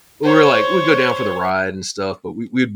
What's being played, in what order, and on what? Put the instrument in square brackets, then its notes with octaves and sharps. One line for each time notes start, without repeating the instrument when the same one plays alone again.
[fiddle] C5 C#5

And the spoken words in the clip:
But we were like, we'd go down for the ride and stuff, but we, we'd